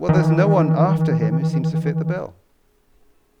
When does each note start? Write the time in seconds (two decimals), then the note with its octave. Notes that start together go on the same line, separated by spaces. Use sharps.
0.09 D#3 E3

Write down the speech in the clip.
Well, there's no one after him who seems to fit the bill.